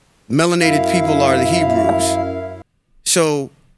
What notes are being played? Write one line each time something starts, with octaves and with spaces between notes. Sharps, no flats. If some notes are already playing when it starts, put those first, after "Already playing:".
F#2 E4 F5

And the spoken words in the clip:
melanated people are the Hebrews. So